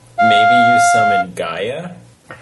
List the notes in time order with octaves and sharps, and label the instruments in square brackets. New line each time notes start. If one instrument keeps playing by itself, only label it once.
[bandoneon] F5